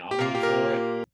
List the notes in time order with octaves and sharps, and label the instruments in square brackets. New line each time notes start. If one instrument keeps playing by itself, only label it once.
[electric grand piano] G4
[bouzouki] A#2 A#3 F4 [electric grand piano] A#4
[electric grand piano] G4
A#4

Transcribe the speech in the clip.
I'm all for it.